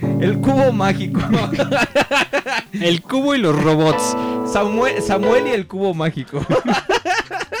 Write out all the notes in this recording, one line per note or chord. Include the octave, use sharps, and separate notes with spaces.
A#2 D3 G3 C#4
A2 B3 A4 B4 D5
A2 G#4
B4 G5